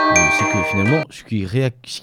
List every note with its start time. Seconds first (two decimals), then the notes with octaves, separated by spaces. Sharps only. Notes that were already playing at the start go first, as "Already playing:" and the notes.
Already playing: A3 D#4 G4
0.16 D7
0.39 D#3
0.85 D#4 G4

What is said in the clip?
c'est que finalement, ce qui,